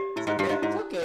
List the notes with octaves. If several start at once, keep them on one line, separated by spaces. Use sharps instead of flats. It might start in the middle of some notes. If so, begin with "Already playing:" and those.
Already playing: G4
A2 E4
G#2
G2 G4
G#2
G#2 E4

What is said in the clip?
it's okay. It's okay.